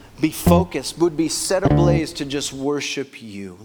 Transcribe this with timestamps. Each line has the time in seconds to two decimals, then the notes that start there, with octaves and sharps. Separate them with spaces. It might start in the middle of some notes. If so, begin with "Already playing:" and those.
0.46 F2 F3
1.65 C#3
1.70 D2 D3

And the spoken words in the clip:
be focused, would be set ablaze to just worship you.